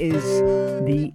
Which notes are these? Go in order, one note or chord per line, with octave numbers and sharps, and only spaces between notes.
C3 G3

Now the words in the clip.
is the